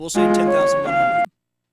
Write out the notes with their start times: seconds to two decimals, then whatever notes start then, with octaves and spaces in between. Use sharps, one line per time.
0.16 G#3 F4
0.48 C#5
0.89 F5